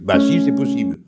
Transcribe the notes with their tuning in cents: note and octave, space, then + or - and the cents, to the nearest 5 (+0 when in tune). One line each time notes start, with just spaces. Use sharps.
A3 -20 C#4 +0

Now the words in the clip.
Bah si c'est possible.